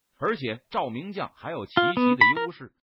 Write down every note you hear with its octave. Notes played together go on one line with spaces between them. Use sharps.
F4
B3
B5
A#4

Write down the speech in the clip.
而且赵明将还有奇袭的优势。